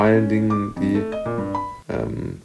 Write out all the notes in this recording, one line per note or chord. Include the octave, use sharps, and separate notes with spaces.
C#4
D6
F2
A3
D#5
A#2
G2
B5